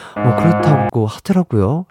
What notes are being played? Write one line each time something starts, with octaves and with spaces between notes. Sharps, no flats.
G#2
G#2
A#2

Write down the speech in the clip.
뭐 그렇다고 하더라고요.